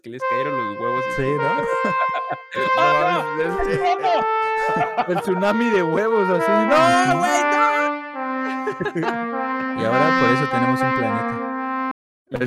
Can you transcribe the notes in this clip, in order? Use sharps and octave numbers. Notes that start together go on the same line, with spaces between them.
C5
C5
C5
A#4
C5
C5
A#4
G4
A4
A#4
A#4
E4
C4
D4
C4
A#3
C4
C4
C4
C4
A#3
C4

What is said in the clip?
que les cayeron los huevos. y Sí, ¿no? No ¡Ah, mames, el, el- ¡Vamos! el tsunami de huevos así. ¡No, güey! ¡No! Y ahora por eso tenemos un planeta. El